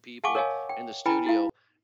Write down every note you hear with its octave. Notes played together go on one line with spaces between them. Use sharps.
F5 F#5 G#5 A5 C#6 D6
A#4 C#5 D#5 F5 G#5
G5
E4 B4 G5 G#5 A#5 B5
E4 F5